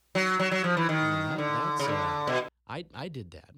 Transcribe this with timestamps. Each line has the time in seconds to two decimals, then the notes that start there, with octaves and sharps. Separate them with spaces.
0.15 F#3
0.40 F#3
0.51 F#3
0.64 F3
0.77 E3
0.89 D#3
1.38 D3
1.79 C#3
1.88 D3
2.27 B2